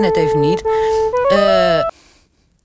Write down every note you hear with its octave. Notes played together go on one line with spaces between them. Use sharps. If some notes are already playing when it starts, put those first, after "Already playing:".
Already playing: A4
A4
B4
C#5
D#5
E5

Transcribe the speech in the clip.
net even niet. Uh,